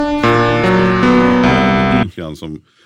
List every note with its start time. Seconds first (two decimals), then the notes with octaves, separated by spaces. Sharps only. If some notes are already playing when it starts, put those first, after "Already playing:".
Already playing: D4
0.23 A#2
0.64 F#3
1.03 B3
1.43 C2